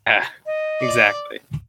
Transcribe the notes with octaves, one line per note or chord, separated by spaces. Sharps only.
D#5
D5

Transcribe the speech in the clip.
ah, exactly.